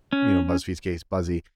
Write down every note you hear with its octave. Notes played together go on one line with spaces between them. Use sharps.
C#4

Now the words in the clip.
you know, BuzzFeed's case, Buzzy.